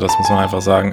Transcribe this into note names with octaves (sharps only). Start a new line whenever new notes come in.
A5
G#5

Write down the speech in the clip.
Das muss man einfach sagen.